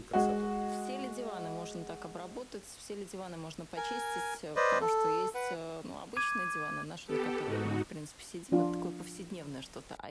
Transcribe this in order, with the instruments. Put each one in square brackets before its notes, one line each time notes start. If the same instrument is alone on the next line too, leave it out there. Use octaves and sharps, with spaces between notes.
[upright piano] G#3 F#4
[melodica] A#4 G#5
B4 C5 D5 D#5
A4
B4 F#5
[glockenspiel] D6 G#6 D#7
[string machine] B3 G4 A4
G#2 D#4 F#4
[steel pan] F3 D4 F4